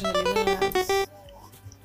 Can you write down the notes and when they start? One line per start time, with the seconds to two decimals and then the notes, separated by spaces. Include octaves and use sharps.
0.04 E5
0.15 D5
0.26 B4
0.36 A4
0.47 G4
0.61 G4
0.75 F#4
0.89 G4